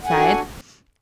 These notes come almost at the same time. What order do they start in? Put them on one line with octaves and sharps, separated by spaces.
F#5 G#5 A4 D4 F#4